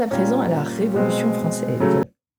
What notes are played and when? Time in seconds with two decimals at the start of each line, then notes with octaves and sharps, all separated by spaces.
0.11 A#2 G3 A#3 C#4
0.95 B2 G#3 C4
1.80 C#3 F#3 A3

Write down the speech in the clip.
à présent à la Révolution française.